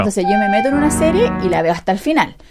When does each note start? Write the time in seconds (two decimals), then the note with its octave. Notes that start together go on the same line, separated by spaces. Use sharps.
0.23 G5
0.72 G#1 D#2 F#3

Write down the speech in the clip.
Entonces yo me meto en una serie y la veo hasta el final,